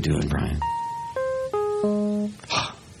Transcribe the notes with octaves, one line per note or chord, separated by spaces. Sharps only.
D2
A#5
C5
G#4
G#3